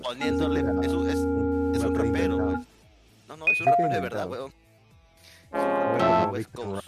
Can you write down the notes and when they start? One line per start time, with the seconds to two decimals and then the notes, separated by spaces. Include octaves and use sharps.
0.22 E2 C#4 A#4
3.47 D#7
3.67 F5
5.53 C3 F3 G#3 C#4
5.99 F2 A2 E5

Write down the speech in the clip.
Poniéndole. Pensé que Es un, es, un, es un rapero, pues. No, no, es un rapero de verdad, huevón. Es un Algo rapero de la como West Victor Coast.